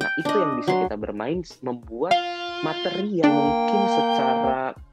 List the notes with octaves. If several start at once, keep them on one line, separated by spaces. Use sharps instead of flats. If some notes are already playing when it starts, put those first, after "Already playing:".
G5
D4 D#5
F#3 C6
F4 F5
A#3 D4 G5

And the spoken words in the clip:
Nah, itu yang bisa kita bermain membuat materi yang mungkin secara